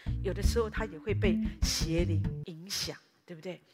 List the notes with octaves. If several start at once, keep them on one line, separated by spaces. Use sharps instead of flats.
A#1
D2
D4
G#2
A3
E4
C4
D#3
G2
D3